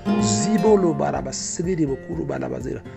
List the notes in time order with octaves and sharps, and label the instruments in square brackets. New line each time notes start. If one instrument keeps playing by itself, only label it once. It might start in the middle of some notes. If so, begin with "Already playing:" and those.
[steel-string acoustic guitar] G#3 A#3 F4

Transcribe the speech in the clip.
zibolo barabasigiri bokulu barabazira